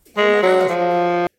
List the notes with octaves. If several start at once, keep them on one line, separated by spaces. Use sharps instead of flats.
G#3
F#3
F3